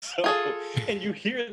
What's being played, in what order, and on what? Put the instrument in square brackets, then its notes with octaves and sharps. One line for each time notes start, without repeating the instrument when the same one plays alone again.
[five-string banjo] F4 G#4 A4